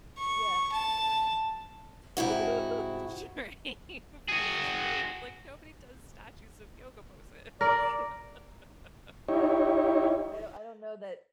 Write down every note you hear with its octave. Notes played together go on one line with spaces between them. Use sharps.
C#6
A5
G#2 C3 E4 F#4
F#4 G#4
A#4 D5
D#4 E4 G4 C#5